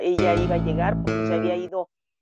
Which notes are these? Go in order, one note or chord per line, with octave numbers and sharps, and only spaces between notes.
G#2
A1
A2